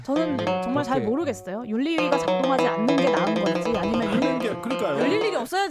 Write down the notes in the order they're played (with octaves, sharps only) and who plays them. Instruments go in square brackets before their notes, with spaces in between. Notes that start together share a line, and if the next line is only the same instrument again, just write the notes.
[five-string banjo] F3
F3
F#3
F3
E3
F#3
F3
E3
E3
F3
E3
F3
E3
F3
E3
F3
E3
F3
E3
F3
E3
F3
E3
F3
F3
E3
D#3